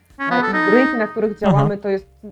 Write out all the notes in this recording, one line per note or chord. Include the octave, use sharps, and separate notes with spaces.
C#4
B3
A4
D#4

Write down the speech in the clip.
E, I rynki, na których działamy, to jest,